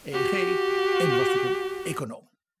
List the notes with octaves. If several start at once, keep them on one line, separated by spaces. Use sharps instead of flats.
F#4 G4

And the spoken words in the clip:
EG en was natuurlijk een econoom.